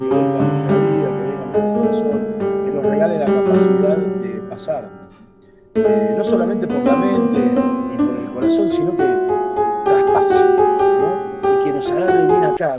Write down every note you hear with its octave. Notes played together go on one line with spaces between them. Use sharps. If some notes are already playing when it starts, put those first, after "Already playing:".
Already playing: C3
C#3
D3
G3
G#3
A#3
A3
A3
G3
G#3
G3
F#3
G3
A3
G#3
A#3
B3
C4
B3
A#3
B3
C4
D4
E4
F4
F#4
G#4
G#4
G4
G#4
G4
F#4
G4
G#4
G4
G#4
G4
F4
F#4
G#4